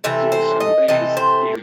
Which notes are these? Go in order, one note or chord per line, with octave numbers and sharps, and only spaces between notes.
C3 E3 A3 E5
C5
D#5
C3 E3 A3 D#5
C5